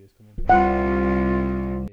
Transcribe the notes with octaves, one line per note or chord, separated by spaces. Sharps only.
C2 F4 F#5